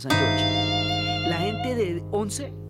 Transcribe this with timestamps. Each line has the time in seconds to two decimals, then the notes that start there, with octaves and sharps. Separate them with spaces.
0.10 G#1 G2 D#4 E5 F5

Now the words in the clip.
San George, la gente de 11